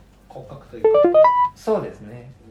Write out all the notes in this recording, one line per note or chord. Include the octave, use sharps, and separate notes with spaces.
A4
D5
F4
D#5
B5